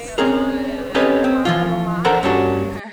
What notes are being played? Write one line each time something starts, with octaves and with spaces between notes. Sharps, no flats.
C4 C#4 G#4 A#4
C4 C#4 G4 A4 B4 D#5
C4
E3 F3 F4
A4 A#4 C5 D5 F#5 A#5
G2 C#4 D4 F#4